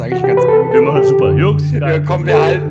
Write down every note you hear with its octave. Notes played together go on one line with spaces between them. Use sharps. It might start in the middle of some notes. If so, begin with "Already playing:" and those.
Already playing: E2 C3 E3
F#4
G4
B4
A4
A4
G4
F#2 D3
A4
G4